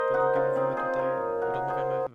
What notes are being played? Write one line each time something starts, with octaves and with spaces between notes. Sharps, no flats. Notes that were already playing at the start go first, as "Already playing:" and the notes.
Already playing: A#4 C5 D#5
D#4 F#4
C#4 F4
C4 D#4
G#4 C5
A#4 C#5
F#4 A#4
G#4 C5